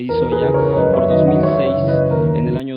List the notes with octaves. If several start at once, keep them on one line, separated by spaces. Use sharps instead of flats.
E2 A#4
A#4
G#4 B4
C#3 E3
A#4 C#5
C#5
F#2 B4 D#5
C#5 E5
D#3 F#3 B4 D#5
D#5 F#5
F#2 C#5 E5
C#5 E5
C#3 E3
B4 D#5
D#2 A#4
C#3 F#3